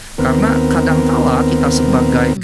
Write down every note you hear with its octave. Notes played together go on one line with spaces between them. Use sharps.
D#2 B3 C4 A#4